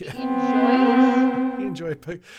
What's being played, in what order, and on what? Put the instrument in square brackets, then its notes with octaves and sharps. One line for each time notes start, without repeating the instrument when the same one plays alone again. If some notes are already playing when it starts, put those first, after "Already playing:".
[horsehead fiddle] B3 C4